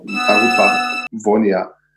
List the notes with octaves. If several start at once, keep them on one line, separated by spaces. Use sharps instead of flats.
B3 E6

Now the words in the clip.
tá hudba vonia